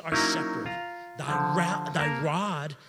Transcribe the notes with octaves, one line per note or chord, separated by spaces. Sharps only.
F#3 A#3 C#4 D#4 E4 A#4
F4 A#5
D3 F3
A#3 A#4 A5